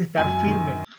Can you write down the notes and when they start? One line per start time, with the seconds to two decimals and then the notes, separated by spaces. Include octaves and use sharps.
0.18 F#2 G#5
0.47 D#3